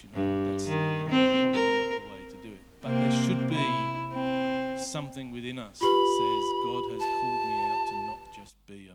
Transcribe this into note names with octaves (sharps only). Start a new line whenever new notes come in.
G2
D#3
C4
A#4
C3 A#3 C4
E4
C4
F4 G4 B4 B5
A5